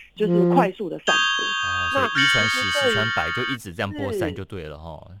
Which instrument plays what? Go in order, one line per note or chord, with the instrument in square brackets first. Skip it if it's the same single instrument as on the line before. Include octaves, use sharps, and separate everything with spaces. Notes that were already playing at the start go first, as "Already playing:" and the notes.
[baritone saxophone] F3
[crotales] C#6 D#6 G6 G#6 F7 G7
F6 G6 A6 A#6 C#7 F#7